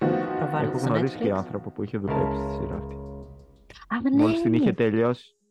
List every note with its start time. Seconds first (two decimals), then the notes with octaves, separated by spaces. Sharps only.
0.01 D#3 F3 B3 C4 F4 F#4
2.08 C#2 C#3 E4 A#4 A5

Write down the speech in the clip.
Προβάλλεται Έχω στο γνωρίσει Netflix. και άνθρωπο που είχε δουλέψει στη σειρά αυτή. Α, ναι, Μόλις την είχε τελειώσει,